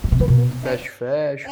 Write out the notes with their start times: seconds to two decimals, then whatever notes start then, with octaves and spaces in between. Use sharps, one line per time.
0.04 G2
0.12 C3
0.20 D#3
0.28 B2